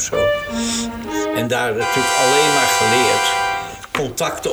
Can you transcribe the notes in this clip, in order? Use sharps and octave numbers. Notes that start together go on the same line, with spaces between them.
D5
A#3
D#4 G#4
F#4 G4 B4 C5 F5 G5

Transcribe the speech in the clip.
zo. En daar natuurlijk alleen maar geleerd. Contacten